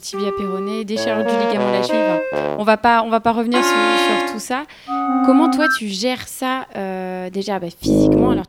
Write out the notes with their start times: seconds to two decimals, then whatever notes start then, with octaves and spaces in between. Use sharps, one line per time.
0.13 G4
0.96 A2 C#5
1.25 A#3
1.56 B2
1.89 D#4 C5
2.32 D2
3.54 C#4 D4 F4
4.88 C#4 F#5 D#6
5.08 C4
5.59 E6 G6
7.85 G#1